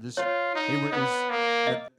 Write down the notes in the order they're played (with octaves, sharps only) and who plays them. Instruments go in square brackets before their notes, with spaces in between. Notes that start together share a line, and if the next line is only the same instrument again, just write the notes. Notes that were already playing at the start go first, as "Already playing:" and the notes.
[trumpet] F4 [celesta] C#5
[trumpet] D#4
B3
A#3
[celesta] D#5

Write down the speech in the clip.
This they were it was that